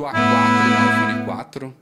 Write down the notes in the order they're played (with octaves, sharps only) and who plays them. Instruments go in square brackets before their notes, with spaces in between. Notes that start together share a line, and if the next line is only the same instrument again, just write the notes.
[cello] A2 B3 [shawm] E4